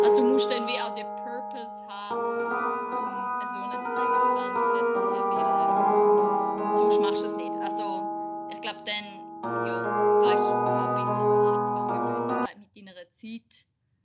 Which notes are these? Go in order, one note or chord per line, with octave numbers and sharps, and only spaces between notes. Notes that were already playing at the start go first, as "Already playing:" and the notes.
Already playing: G#3 G#4 A#4
A#3 A#4
A#4
B3 B4
B3 B4
B4
A#4
B3 B4
B3 B4
A#3 A#4
G3 G4
E3 E4
G3
G#3
G3
G#3
A#2 A#3
G#3
B2 B3
B2 B3
G#3
A#2 A#3
B2 B3